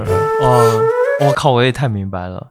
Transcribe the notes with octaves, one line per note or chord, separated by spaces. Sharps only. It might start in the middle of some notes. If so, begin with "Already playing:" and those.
A4
B4
C#5
D5